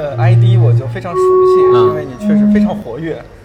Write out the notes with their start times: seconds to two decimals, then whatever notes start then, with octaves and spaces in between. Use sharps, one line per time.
0.13 A#2
1.13 F#4
2.21 G#3